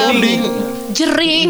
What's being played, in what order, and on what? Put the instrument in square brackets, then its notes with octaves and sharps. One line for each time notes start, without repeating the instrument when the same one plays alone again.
[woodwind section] A#3 [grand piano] C4